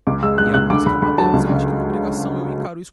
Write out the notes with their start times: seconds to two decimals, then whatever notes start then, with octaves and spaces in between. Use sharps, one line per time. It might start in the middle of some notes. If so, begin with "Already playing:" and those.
0.07 C#2 D6
0.22 G#3 E6
0.38 G#3 F#6
0.54 C#2 F#6
0.70 D2 D6
0.86 D2 B5
1.02 D2 B5
1.18 F#3 A5
1.33 C#2
1.50 C#3